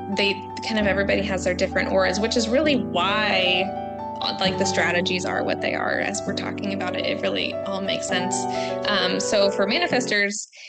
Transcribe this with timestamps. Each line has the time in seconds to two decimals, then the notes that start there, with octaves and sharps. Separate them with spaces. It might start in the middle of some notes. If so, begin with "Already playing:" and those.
Already playing: G2 F#3 B3 G5
0.12 A5
0.50 A5
0.65 G5
0.80 E2 D3 A3
1.71 G5
1.83 A5
1.94 G5
2.05 F#5
2.17 E5
2.37 C#5
2.47 D5
2.62 A2 E3 G3 B3
3.08 D5
3.30 E5
3.46 G5
3.53 F#5
3.76 G5
3.99 A5
4.21 G5
4.45 G2 D3 F#3
4.54 A5
4.63 G5
4.72 A5
5.30 F#5
5.35 G5
5.58 E5
5.81 F#5
5.92 G5
6.03 G5
6.15 E5
6.26 G2 D3 F#3 B3
6.63 E5
6.72 D5
6.87 C#5
6.97 E5
7.02 D5
7.18 D5
7.40 D5
7.52 E5
7.63 D5
7.86 E5
8.09 B2 G3 B3 F#5
8.20 A5
8.31 G5
8.43 F#5
8.54 E5
8.69 C#5
8.84 C#5
9.00 B4
9.22 B4
9.40 A4
9.45 B4
9.91 C#3 F#3 A3